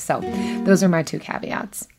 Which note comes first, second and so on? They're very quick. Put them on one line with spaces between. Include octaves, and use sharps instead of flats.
F#4 A#3 G3 F4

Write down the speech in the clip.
So, those are my two caveats.